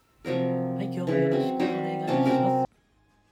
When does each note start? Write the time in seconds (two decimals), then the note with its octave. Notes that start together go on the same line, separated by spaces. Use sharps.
0.25 C3 F3 F#3 A#4
1.07 C#3 E3
1.32 F#3 C4
1.60 F#3 G3 C5
2.07 C3 C#4 F4 A5
2.25 C3 F#3 C4 A#4